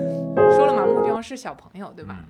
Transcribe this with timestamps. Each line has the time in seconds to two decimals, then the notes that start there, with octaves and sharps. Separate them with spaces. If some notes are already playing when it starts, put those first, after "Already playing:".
Already playing: C3 E3 G#3 C4 C#5
0.37 G#4 C5
0.84 A#4
0.97 G#4